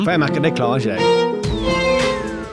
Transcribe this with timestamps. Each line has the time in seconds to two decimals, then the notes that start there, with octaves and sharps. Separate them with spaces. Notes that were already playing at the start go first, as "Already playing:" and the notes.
0.10 A2
0.28 F3
0.45 B3
0.63 G#3
0.81 A2
0.98 F3 A#4
1.15 B3
1.32 G#3
1.50 A2
1.67 F3 C5
1.84 B3
2.03 G#3
2.20 A2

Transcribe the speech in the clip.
For jeg merker det klarer ikke jeg.